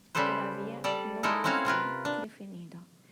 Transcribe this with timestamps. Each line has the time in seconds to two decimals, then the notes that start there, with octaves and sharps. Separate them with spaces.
0.15 C#3 G3 G4 A4 B4 C5
0.84 G3 A4 D5
1.23 G#3 A3 D#4 E4 A4 A#4
1.44 C4 C#4 E4 F#4 C#5 F5
1.65 C3 F4 A#4 B4
2.05 D4